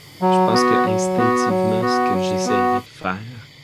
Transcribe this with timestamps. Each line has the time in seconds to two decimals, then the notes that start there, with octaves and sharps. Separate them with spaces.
0.21 F#3
0.53 B3 F#4
0.85 F#3
1.17 B3 F#4
1.49 F#3
1.82 B3 F#4
2.13 F#3
2.46 B3 F#4